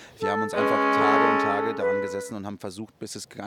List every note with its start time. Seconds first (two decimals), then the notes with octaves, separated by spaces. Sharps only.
0.20 A4
0.53 G#3 C#4 B4
0.95 A4
1.80 B4